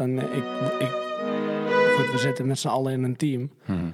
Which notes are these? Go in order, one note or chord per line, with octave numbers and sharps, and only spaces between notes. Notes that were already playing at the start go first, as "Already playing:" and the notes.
F#3 B3 D#5
D#3 G#3 B3
B4